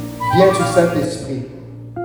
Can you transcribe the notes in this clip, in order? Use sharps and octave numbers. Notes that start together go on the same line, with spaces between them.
B5
G5
C#6
D6
F5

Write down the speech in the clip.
vient du Saint-Esprit.